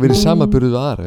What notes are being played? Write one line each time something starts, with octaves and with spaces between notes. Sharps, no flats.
D#3
G4
G#3